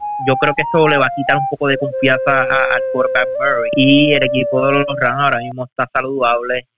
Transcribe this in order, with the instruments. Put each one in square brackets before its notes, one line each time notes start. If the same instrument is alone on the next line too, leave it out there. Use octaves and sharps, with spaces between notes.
[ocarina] G#5
G5
G#5
G#5
A#5
G#5
D#5
F5
G5
C5
D5
C5
D5
F5